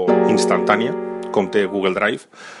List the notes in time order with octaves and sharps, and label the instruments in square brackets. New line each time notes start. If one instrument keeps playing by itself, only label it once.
[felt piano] F#3 A#3 G4 G#4 D5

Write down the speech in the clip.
instantània, com té Google Drive,